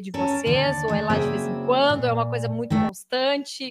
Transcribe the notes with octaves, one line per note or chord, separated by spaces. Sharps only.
C#4 A4 A#4
D#2 D3 A4
A3
C#3 F#3 A#3 C4 G#4 E5
A#2
D#3 A3